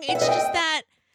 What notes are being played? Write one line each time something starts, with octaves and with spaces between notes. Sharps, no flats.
F#5
E5
D#5
G5